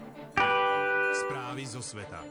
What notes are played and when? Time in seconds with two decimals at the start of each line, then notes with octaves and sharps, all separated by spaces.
0.37 G4 B4